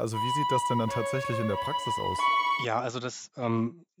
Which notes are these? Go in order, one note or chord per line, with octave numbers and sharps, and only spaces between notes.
B5
C#5
B5
B5 C#6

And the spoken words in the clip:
Also wie sieht das denn dann tatsächlich in der Praxis aus? Ja, also das ähm,